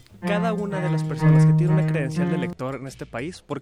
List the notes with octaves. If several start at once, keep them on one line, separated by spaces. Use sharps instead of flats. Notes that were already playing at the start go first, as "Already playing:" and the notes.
F3
D#3
D#3
D#3
F3